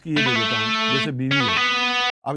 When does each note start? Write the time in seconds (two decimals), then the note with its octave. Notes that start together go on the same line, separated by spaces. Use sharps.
0.17 A3
0.27 B3
0.35 A3
1.31 C#4
1.40 B3
1.48 A3
1.57 B3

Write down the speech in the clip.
کی یہ دے دیتا ہوں جیسے بیوی ہے۔ اب